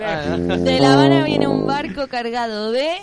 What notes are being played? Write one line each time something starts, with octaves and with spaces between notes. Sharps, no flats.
F2
C#3
G#1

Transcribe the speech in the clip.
Ah, De La Habana viene un barco cargado de...